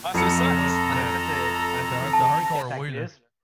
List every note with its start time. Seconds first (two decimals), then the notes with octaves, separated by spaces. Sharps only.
0.14 F2 A4 A#5 C#7
2.13 A5